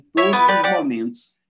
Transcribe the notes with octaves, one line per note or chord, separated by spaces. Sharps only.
E4 C#5 E5
B3 B4
G4 B4 D5
G4 D5 F#5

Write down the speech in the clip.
todos os momentos,